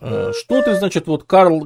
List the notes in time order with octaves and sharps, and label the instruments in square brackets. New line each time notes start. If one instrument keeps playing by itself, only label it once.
[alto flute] A#4
D5